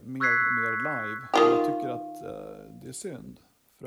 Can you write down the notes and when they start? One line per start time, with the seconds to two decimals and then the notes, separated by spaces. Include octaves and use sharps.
0.20 C#6 E6 F#6 G#6 B6 C7
1.34 D#3 F4 G4